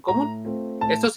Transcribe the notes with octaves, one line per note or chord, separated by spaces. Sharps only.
A2 A#5
A3 C4 F4
A2 A5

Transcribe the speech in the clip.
común. Estos